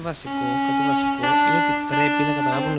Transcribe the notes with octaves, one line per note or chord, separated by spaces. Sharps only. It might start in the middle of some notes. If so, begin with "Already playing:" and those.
C#4
D4
D4
C4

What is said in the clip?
βασικό, κάτι βασικό είναι ότι πρέπει να καταλάβουν οι